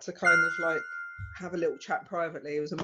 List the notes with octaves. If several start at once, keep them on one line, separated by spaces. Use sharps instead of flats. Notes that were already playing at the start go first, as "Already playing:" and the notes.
F6 F#6 C7